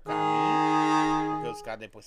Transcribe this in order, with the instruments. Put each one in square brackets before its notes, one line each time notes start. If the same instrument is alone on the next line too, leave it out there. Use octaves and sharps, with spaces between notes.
[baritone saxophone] D#3 [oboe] G#4